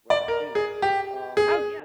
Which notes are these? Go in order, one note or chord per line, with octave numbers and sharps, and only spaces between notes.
D5
A#4
G#4
G4
G#4